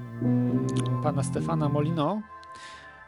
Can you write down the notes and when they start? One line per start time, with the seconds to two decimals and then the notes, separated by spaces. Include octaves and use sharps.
0.21 B2 B3
0.49 C2
0.77 B2 B3
1.05 F1
1.33 D#2 D#3
1.61 F1